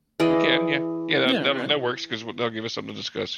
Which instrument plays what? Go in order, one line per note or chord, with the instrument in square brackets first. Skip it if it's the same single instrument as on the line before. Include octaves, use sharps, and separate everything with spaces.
[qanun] E3 G#4 D5 D#5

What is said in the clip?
We can, yeah, yeah, that Yeah, that, right. that works because they'll give us something to discuss.